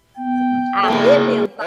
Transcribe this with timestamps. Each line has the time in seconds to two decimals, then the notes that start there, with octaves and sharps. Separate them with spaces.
0.18 B3 G5
0.90 A#3 E4 G#4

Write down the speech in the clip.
Arrebentar.